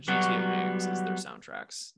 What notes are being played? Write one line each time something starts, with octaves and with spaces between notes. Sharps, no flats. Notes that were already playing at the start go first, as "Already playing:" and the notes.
F#3 G3 B3 F#4